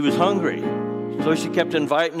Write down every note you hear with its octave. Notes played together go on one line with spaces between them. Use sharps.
A#2 F3 G#3 D4 G#4
A#2 F3 G#3 D4 G#4
A#2 F3 G#3 D4 G#4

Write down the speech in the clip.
was hungry, so she kept inviting